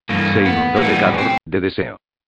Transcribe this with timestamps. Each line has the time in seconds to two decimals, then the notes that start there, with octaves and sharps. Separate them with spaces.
0.09 G2 E3 A3 A#3
0.46 B3
0.76 A#3
0.82 A2 E3 G3 B3
1.14 C#4
1.18 C4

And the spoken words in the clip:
Se inundó de calor, de deseo.